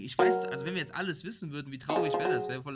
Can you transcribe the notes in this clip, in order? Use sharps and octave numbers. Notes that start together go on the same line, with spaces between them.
F#3 A#4
D#3
F3 G#4
F3
F#3